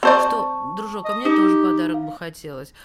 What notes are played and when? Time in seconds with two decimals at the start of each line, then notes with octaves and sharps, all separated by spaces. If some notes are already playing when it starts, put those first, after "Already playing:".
0.03 C4 C5 D5 A5 C#6
1.05 D#5
1.25 D#4 G4
1.94 F5